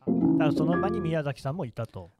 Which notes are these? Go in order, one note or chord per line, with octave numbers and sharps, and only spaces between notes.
C3 F3 A3 A#3 C4
C#3 E3 C#4 D#4 E4
C#3 F3 C4 E4
F1 F4 D6 G#6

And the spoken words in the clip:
だからその場に宮崎さんもいたと。